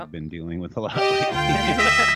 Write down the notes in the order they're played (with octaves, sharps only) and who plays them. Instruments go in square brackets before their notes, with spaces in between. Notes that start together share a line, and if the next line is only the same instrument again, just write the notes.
[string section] G4 D#5
D2 F4 G5
[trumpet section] D#5 E5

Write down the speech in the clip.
I've been dealing with a lot lately.